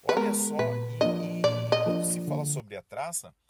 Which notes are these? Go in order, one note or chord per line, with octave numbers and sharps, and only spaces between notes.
B4
G#3 B3 A#4
A#2 B4
F3 A#3 D4 D#5
A#2 D5
D#5
F3 A#3 D4
D3